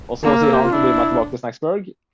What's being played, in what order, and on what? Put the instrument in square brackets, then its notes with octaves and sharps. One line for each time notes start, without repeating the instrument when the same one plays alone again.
[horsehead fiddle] A#3 [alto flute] D4
[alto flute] A#4
A4
G4
F4
[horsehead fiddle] D4 [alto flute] E4